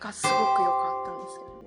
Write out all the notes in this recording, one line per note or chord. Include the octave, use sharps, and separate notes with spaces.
G4 C5